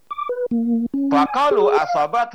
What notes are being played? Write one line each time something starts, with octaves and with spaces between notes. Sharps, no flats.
D6
B4
A#3
C#4
G#5
G#4
F5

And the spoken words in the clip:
Fakalu asabat